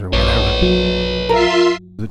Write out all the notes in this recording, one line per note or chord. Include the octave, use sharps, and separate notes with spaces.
A#1 B4 C#5
F4 A#4 E5 C6